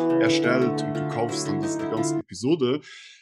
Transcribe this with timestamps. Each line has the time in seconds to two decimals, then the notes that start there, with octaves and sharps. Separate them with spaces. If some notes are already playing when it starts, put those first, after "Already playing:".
Already playing: E3 B3 F#4
0.10 C#3
0.27 D3
0.44 A3
0.61 D3
0.78 A3
0.95 D3 F4
1.11 D3
1.29 F#3 E4
1.45 D3
1.63 D3 D#4
1.79 D3 E4
1.97 D3 F4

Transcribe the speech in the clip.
erstellt und du kaufst dann diese ganze Episode.